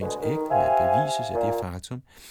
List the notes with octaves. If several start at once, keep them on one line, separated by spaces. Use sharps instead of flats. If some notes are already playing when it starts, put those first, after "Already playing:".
D2 B2 G#3
D#3
G4 C5 E5 F5 G#5
A#2